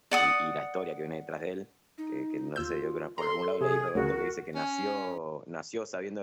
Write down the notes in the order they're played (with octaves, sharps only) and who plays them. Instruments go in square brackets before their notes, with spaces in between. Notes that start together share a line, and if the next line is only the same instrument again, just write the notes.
[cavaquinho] D5 F#5 D#6
[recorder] D#4
[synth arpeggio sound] D#2 E6 G6 [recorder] F4
[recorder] A4 [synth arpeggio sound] A#5 [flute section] C6
[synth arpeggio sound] C3 [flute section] G#4
[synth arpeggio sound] D2 C#3 [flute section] F#4 [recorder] A#4
[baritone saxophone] C#4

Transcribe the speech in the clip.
y, la historia que viene detrás de él. Que, no sé, yo por algún lado leí Roberto que dice que nació, nació sabiendo